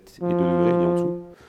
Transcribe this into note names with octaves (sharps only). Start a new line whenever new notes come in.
F3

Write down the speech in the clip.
et 2 degrés, il est en dessous.